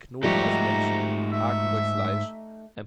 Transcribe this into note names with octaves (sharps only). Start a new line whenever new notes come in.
G#2 F3 G3 A3 D#4 F#4 G4 A#5
E5